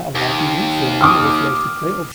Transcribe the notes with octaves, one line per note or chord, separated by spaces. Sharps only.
D#2
D6 D#6 F6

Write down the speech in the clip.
erwarten gut werden oder vielleicht die Playoffs